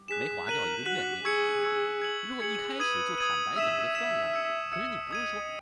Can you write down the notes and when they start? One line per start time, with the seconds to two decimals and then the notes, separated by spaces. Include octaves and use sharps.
0.08 G#4 F#6 B6 E7
0.47 A#4 F#6 B6 D#7 F#7
0.86 F#4 F#6 B6 D#7 F#7
1.24 G#4 C#6 E6 G#6 C#7
1.63 C#6 E6 G#6 C#7
2.02 G#6 C#7 F#7
2.40 G#4 G#6 C#7 F#7
2.79 B4 D#6 G#6 D#7 F#7
3.18 D#6 G#6 D#7 F#7
3.56 E5 E6 B6 E7
3.95 E5 E6 B6 E7
4.33 E6 G#6 C#7
4.72 E5 E6 G#6 C#7
5.10 D#5 D#6 G#6 D#7